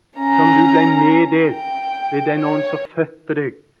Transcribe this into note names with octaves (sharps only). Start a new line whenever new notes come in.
C#4 A#5
G5
C#5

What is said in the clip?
som du ble meddelt ved den ånd som fødte deg